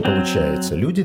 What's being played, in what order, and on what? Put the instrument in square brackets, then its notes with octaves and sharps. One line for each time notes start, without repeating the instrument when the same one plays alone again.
[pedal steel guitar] F#3 C4